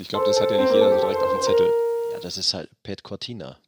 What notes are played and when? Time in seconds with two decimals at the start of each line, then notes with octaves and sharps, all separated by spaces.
0.14 A4 C5
0.36 A4
0.58 C4
0.70 A#3
0.81 A4
0.92 G4
1.03 A4
1.14 C5
1.24 C5
1.36 C5
1.47 A#4